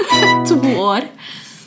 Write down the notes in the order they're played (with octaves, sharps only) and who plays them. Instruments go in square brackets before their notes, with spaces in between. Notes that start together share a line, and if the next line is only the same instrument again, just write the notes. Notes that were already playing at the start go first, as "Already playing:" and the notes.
[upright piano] B2 B3 E4 [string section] B5